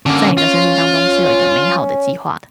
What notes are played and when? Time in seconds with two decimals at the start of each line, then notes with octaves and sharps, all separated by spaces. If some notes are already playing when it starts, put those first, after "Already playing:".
0.06 D3 A#3 C#4
0.37 F4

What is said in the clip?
在你的生命当中是有一个美好的计划的。